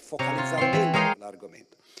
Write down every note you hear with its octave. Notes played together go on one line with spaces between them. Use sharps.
C3 C#5 A#5
F4
C4 C#5 C6
E3 B4
G#3 A#4 C#5 D#5 F5 G5